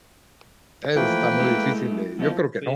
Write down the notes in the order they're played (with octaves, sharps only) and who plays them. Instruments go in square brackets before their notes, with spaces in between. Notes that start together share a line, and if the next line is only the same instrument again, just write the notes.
[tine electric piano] E3 F3 A3 [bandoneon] A#3 B4 G5
[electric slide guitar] G#3 A3 [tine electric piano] E4
[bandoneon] F3 [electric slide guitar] F#3 B3 D#5